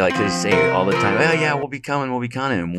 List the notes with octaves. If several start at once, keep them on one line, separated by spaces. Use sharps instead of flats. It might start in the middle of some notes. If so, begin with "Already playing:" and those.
C4
F3
C3 A#4
F3 C4 A#4
C3